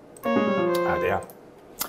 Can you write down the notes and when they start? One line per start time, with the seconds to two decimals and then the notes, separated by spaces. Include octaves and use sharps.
0.25 A#3 C#5
0.36 G#3
0.47 G3
0.57 F3
0.68 C5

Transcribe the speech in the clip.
哎，等一下，